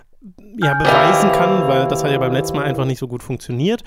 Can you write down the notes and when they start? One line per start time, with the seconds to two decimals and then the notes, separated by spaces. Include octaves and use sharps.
0.62 G#5 F6 G6
0.85 D#2 E3 A#3 B4 C5 E5